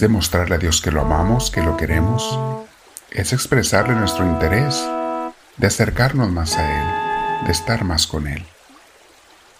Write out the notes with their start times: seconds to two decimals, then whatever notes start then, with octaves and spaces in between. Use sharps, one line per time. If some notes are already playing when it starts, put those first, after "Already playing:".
0.99 F1 A3
1.56 E4
1.90 G#2 A3
2.30 C3
3.80 B3 E4 E5
6.49 G#4 A5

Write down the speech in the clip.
demostrarle a Dios que lo amamos, que lo queremos. Es expresarle nuestro interés, de acercarnos más a Él, de estar más con Él.